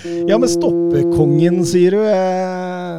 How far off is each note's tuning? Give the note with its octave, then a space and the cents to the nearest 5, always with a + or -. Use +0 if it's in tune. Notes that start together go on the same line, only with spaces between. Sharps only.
F3 -40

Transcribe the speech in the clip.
Ja, men stoppekongen, sier du.